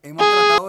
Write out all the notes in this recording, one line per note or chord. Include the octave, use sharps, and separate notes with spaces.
G#4